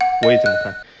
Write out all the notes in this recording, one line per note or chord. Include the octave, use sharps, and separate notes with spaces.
F#5
D#5
F#6